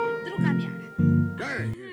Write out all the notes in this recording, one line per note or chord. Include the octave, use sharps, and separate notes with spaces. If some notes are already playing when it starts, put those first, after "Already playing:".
Already playing: A#4
C3 F3 A3
G2 D3 F3 A#3
A2